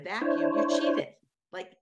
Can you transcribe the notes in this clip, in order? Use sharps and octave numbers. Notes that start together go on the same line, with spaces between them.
D4 E4 C5 C#5